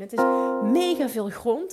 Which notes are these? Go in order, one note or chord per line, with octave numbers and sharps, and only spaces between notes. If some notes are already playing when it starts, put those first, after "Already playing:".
C4 F4 A#4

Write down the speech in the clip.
Het is mega veel grond.